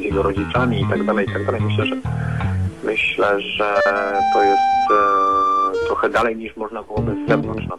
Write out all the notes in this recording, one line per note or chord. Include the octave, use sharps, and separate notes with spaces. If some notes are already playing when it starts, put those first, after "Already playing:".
D2
E2
F1
G#2
G#3
G2
G#2
C4
D#1
F#2
D5
E5
G5
D6
A#4
C#2 A#2
D4
D3 A#3 C4 D4
F#1 A2
E1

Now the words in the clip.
z jego rodzicami i tak dalej, i tak dalej. Myślę, że myślę, że to jest e, trochę dalej niż można byłoby z zewnątrz na